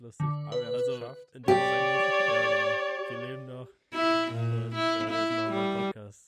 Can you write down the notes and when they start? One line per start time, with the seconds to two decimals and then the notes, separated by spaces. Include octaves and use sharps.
0.20 D3
0.52 B4
1.48 G4 C#5 D5
3.95 E4
4.32 A#2
4.74 E4
5.10 E4
5.47 G3